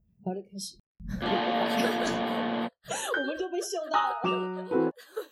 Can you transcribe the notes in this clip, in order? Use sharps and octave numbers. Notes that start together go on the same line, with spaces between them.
A#2 F3 A3
G6
G#5 A#5 D#6 E6 F#6 A#6
F#3 D6 E7 F7
E3 C4 F#4 A4 B4